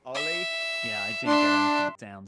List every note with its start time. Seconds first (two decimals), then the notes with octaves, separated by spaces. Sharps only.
0.14 E5
1.26 D4 E5 C6